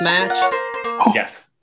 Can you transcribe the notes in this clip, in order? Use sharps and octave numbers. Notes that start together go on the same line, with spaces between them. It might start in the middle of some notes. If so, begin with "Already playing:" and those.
Already playing: F4
A#5
A#3
F#5
C#5
A#3 C5
C5
A#3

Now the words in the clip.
match. yes